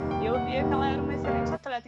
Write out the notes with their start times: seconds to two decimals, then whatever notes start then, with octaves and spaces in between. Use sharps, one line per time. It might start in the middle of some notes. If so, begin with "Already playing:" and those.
Already playing: F1 D#2 D#3 G3 A#3
0.11 G5
0.34 F#5
0.57 F1 D#2 D#3 G3 A#3
1.24 F1 D#2 D#3 G3 A#3 F5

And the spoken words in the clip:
E eu via que ela era uma excelente atleta.